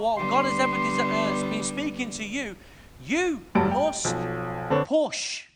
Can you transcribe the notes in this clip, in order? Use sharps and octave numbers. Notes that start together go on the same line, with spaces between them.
D3 G3 B3 C6
F1 G2 F#3 G3 A5 D7
G5
B1 F3
D3 C4 D4 B4 C#5